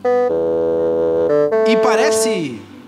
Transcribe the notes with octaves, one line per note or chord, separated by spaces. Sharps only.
B3
E2
D3
A3